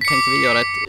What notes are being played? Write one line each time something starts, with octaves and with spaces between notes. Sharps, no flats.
D6 B6 C#7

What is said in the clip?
tänkte vi göra ett